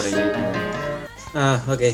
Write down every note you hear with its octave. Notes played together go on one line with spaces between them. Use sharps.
D#4 G#4 D#5
A#2
F3 G#3
D3